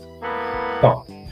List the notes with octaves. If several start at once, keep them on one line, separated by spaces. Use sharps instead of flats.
A2 A#3 B3 F#5